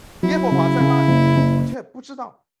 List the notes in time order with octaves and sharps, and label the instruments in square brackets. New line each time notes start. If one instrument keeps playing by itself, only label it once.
[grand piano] F#3 [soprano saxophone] E4
[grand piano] C#3
C#3
F#1
F#1